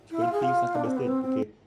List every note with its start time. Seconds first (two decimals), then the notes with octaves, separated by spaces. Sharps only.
0.10 E4
0.21 F4
0.32 G#4
0.42 F4
0.74 D4
0.84 C4
0.96 B3
1.07 C4
1.22 C4